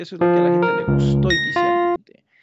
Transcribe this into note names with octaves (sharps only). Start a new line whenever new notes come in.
F3
A#4
C#2
A#6
F4